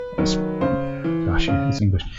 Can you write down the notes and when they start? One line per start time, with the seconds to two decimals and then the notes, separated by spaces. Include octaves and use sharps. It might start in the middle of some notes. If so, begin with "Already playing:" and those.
Already playing: B4
0.18 D#3 F#3
0.61 C#3 C5
1.04 E3
1.48 C#3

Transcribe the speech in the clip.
uh, um, gosh, yeah, it's English,